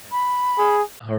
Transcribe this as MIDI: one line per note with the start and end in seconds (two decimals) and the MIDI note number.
0.12 0.75 83
0.58 0.82 68